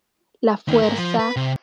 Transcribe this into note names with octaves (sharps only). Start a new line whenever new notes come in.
D#3 A#3
G#2 A#4
F3
B4
C3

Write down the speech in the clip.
la fuerza